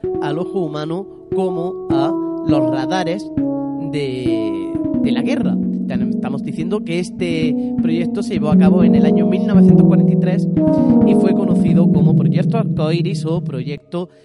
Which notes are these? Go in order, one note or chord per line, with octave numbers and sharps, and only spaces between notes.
F#4
E4
F#4
E4
D#4
C#4
E4
D#4
C#4
B3
A#3
F#3
A#3
G#3
A#3
A#3
B3
C#4
B3
A#3
G#3
F#3
G#3
A#3
G#3
F#3
E3
D#4
C#4
B3
A#3
G#3
F#3
G#3
E3
F#3
E3
D#3
C#3
D#3
E3